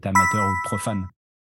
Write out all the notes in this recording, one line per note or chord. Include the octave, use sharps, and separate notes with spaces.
B5 E6 B6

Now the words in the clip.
amateur ou de profane.